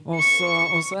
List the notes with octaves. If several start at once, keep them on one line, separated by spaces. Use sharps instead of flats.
C#6 C#7